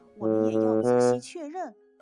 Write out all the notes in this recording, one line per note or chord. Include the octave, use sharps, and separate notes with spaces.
A2
A2
B2